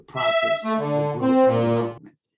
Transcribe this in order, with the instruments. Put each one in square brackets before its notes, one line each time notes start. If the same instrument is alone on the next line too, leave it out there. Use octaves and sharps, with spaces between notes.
[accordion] E5
A3
D3
C4
A#2